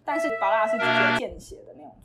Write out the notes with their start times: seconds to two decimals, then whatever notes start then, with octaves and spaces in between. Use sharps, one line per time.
0.09 E5
0.79 B2 A#3 D4 A#4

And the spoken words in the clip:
但是巴拉是直接见血的那种。